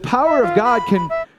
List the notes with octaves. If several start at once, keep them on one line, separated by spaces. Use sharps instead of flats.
E5
F4
B5
B5
E5